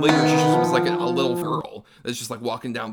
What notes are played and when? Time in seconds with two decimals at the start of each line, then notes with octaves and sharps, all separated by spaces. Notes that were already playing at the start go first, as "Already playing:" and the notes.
Already playing: D#3
0.09 B3
0.53 F3
0.98 F3
1.43 D#3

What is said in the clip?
later she shows up as like a, a little girl that's just like walking down